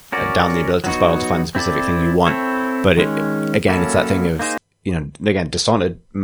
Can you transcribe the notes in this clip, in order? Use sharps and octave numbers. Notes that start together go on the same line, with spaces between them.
C#4 F#4 A#4 D5
F#3 B3 D#4 F#4
C4 E4 A4 D5
C4 E4 A4 C#5
D#3 G#3 C#4
F#3 A#3 C#4 E4 A4
A#3 D#4 G#4 C5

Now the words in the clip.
uh, down the ability spiral to find the specific thing you want. But it, again, it's that thing of, you know, again, Dishonored